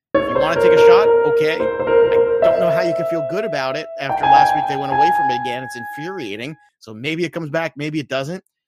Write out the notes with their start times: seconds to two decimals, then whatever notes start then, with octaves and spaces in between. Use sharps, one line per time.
0.15 C#5
0.35 C5
0.56 A#4
0.77 A#4
1.05 A#4
1.60 C5
1.79 C5
1.87 A#4
2.03 A#4
2.15 C5
2.42 E5
4.09 G5
4.23 G#5
4.36 G5
4.92 G#5